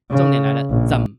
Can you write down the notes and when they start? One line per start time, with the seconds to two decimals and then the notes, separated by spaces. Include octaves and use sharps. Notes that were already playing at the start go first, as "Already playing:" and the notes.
0.11 C#3
0.69 A#1